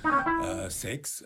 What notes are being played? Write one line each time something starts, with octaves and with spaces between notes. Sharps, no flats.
D#4
C#4
G5
E4